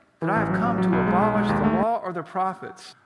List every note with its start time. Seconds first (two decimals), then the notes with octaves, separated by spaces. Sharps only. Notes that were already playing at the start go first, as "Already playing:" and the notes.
0.22 E3
0.36 A1
0.50 F#3
0.64 A1
0.78 F#3
0.93 B1
1.07 G#3
1.21 B1
1.35 G#3
1.49 D#2
1.64 A3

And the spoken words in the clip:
that I have come to abolish the law or the prophets.